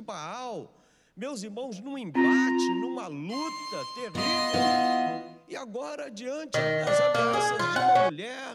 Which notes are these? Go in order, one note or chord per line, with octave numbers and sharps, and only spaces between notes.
C4 F4 A#5
C6
B3 F4 D#5 C6
E3 B3 F4
D#3
D4
A#3
G#4
F4
F#5
C#4